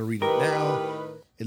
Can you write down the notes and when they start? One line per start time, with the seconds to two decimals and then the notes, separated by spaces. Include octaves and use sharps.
0.22 A2 D#3 G4 A#4 B4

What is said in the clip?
to read it now, it